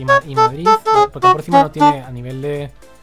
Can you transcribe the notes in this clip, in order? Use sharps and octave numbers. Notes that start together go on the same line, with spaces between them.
C#5
A4
A4
A4
G#4
F#4
C#4
D4